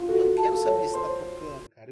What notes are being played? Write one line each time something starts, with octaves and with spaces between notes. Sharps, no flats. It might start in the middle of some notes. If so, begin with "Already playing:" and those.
Already playing: F4
F#4 A4
A5
A4
C#5
C5 C6